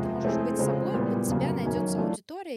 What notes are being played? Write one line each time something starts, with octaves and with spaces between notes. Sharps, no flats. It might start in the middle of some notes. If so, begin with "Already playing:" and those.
Already playing: F2 C3 F3 G#3
A3 C4 E4 G#4
C#3 F3 G#3 C4
A#2 G3 B3 E4
F2 C#3 F#3 A#3
F#2 D#3 F#3 A#3 C#4
E3 A3 D4 F4